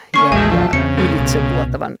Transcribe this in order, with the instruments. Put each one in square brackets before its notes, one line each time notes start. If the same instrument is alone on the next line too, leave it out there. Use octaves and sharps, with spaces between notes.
[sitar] A3 C#4 [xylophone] C#6 C7
[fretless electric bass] A1 D#2 [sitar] A#2 A3 E5 [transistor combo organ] G#3 [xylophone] G#5
[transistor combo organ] F3
[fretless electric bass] E2 C4 [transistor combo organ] C#3 [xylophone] C#7
[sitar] G#3
[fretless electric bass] C2 B2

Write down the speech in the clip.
ja, ja ylitsevuotavan